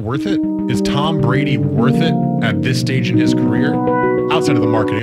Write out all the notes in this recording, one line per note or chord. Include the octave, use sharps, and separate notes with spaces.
D#4
D#4
G3
G3
G3
G3
G3
D3
C#3
C#3
C#3
A#3
F3
C#3
C#3
A#3
D#4
B2
B2
F#3
D#4
B3
B3
B3
B4
B4
F#4
B4
F#4
D4
B4
B4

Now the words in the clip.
worth it? Is Tom Brady worth it at this stage in his career? Outside of the marketing,